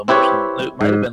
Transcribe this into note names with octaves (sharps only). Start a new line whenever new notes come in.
C4 E4 G4 B4 C#5
G#2